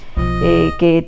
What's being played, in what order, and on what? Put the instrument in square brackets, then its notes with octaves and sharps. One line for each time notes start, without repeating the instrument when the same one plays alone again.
[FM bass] B1 [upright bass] B2 [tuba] F3 [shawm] D#5